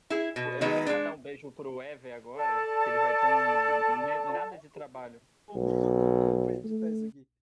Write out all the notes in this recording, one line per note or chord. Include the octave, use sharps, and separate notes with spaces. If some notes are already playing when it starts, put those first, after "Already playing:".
E4 G#4
B2
D#3 F#3 G#3 B3
G#3 D4
A4 D5 A5
B1
A3